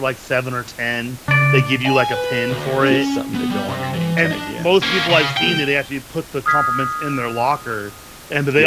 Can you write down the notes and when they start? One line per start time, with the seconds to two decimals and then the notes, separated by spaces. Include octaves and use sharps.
1.28 C#3 D4 D5
1.86 G#5
2.12 B4
2.50 D2
2.81 C#4
3.34 B3
3.50 G3
3.69 C3
3.94 E3
4.18 D#5
4.31 D4
4.83 A#3 C#4
5.10 C#3
5.37 G5
6.46 D#6 F6 G#6 B6